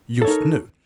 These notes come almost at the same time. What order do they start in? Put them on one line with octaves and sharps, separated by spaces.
A4 C#5 D#4 A#4